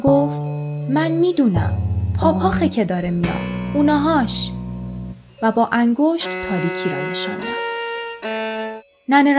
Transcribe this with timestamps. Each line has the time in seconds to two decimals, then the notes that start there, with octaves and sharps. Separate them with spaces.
0.07 D3
1.56 F2 G#2
2.22 F#2 F#3 G3
3.23 B1 A#2
6.21 F#3
7.41 A#4
8.22 A3